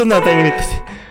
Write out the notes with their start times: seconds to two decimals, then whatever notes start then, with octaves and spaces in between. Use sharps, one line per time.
0.13 C5
0.17 A4
0.22 B4
0.27 F#4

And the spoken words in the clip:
тұр мына таңертең десе